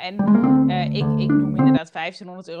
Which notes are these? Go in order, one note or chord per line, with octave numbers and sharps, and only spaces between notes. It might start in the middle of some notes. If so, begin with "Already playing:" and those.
G3
G#3
A#3
D2 D3 C4
D2 D3
D4
D3 C4